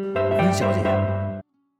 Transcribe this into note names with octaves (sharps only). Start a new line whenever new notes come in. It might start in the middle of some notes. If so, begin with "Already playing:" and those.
Already playing: G3
G2 C5 E5
E5
G2 D5 G5
G2 C5 E5
G2 C5 E5
G2